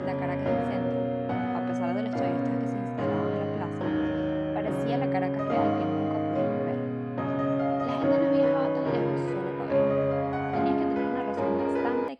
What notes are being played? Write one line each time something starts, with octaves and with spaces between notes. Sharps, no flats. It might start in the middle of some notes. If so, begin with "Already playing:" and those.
Already playing: F2 C#3 F#3 B3 G#4
B2 F#3 A#3 C#4 F5
B2 F#3 B3 F#5
C#2 B2 A#3 C#4 F5
G#2 D#3 G#3 C#4
D#2 D#3 F#3
C#2 C#3 F#3
D#5
G#2 D#3 A#3 C#4 F5
B2 G#3 C#4
F#2 C#3 F#3 D#5
D#5
F5
D#5
F#2 D#3 F#3 C#4 C#5
C#5
B4
C#2 C#3 F3 A#4
B4
F2 C#3 G#3 C#4 C#5
D#5
F5
F#5
F#2 F3 G#3 F5
B4
F#2 F3 G#3 C#4 A#4
A#4
B4
A#4